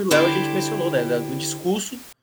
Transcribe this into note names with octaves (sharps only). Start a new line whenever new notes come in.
D3 E4 G4 C5 D5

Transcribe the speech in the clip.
e o Léo a gente mencionou, né, do discurso